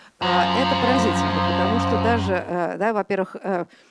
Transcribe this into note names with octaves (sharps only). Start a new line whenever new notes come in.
F#2 F3